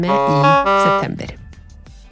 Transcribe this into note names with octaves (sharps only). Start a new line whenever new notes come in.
C#3
C#4
G3